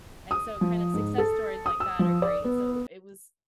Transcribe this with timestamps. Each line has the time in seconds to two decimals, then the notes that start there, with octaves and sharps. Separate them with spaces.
0.31 D#6
0.61 F3
0.94 G#2
1.18 A4
1.66 D#6
1.80 E6
1.99 F3
2.22 D5
2.45 B3